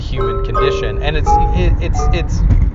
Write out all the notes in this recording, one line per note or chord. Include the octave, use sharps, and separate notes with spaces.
G4 C#5 C6 E6
G4 A#4 C#5 D5 C6 D#6
G#4 A#4 G#5
A4 F#5